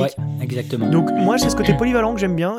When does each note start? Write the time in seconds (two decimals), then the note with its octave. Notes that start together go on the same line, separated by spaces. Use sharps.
0.18 A2 D3
0.80 G#3 B3 D4 F#4 F5
1.41 A1 B4 C#5 G#5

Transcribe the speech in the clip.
Ouais, exactement. Donc moi, c'est ce côté polyvalent que j'aime bien.